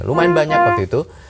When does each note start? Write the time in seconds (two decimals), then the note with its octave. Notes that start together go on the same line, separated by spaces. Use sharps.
0.12 C2 A#2 F4
0.48 C2 A#2 F4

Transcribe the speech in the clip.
Lumayan banyak waktu itu.